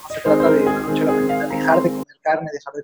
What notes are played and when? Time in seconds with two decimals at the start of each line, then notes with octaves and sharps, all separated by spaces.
0.10 D#5
0.26 D#3 G#3 C4 C5
0.40 C5
0.45 A#4
0.66 G#4
0.87 D#3 G#3 C4
1.09 G#4
1.29 F5
1.50 D#3 G#3 C4 A#5
1.65 A#5
1.71 C6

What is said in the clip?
se trata de de la noche a la mañana dejar de comer carne, dejar de